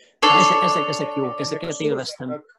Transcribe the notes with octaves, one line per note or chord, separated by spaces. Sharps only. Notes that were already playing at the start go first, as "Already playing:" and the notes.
D4 A4 C#5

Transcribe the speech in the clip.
Na, ezek, ezek, ezek jók, ezeket élveztem.